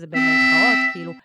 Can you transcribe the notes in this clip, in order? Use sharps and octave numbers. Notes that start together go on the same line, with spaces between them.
C4 E5